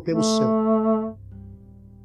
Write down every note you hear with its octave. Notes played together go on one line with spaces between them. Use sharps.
A3